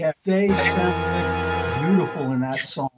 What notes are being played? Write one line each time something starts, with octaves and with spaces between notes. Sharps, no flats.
F2 C3 E3 B3 A#4 G#5